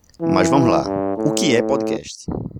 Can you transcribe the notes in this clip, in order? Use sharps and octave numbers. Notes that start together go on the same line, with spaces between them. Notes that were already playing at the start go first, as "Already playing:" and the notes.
E3
G2
A2